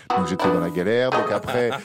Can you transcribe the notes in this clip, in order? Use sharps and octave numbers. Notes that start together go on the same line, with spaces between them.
B3 E4 F#4
B3 D4 E4
A3 G#4 D#5